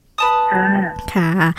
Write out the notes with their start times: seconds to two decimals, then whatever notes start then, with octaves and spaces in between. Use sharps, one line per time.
0.18 B4 A5 D#6